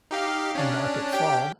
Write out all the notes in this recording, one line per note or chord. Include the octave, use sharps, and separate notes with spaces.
D#4 G4 F5
C#4 D4
G4 G5